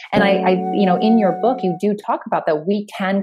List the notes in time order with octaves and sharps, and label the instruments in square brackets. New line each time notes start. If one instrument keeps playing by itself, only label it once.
[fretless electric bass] F#3 A3 C#4 [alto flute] F#5